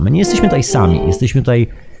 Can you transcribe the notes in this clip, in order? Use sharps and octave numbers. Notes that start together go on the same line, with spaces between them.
D#3 A3 B3 D#4 F4
G#2 G3 A3 G4